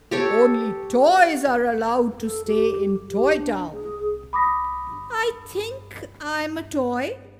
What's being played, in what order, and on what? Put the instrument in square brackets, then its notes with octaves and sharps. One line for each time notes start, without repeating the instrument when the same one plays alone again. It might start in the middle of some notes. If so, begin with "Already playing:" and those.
[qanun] G4 A4 C#5
[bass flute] A4
G4
G4
D4
G#4
[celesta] B5 D6 D#6 A#6 B6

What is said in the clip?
Only toys are allowed to stay in Toy Town. I think I'm a toy,